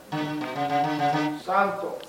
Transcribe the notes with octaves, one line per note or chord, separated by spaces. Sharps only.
D3
B2
C#3
C#3
D3
C#3
D3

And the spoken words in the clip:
Santo.